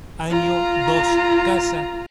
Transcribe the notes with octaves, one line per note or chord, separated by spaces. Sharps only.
F4 A#5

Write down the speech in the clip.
año 2 casa,